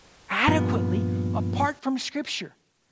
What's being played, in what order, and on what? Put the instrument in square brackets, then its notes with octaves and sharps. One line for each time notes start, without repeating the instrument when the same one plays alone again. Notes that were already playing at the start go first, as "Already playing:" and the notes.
[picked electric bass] G2 A#2 F3 B3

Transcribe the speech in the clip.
adequately apart from Scripture.